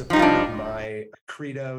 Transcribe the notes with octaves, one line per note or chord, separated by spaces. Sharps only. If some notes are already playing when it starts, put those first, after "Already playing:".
F3 G3 D4 D#4 F4